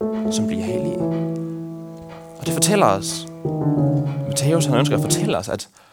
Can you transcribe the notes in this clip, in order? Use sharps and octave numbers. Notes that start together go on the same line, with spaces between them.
A3
A3
F#3
F3
E3
E3
D#3
D3
C#3
D3
D3
D3
D#3
F3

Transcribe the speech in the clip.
som bliver hellige. Og det fortæller os, Matthæus han ønsker at fortælle os, at,